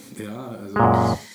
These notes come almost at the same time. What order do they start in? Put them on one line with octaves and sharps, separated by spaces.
G#3 A#2 F#2